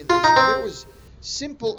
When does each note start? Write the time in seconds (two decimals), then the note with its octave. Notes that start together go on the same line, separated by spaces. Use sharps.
0.10 F4
0.24 D#4
0.36 C4